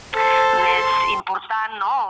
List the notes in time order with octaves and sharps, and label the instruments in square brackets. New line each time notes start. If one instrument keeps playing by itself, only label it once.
[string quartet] A4 C5
[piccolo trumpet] C6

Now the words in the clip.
més important no?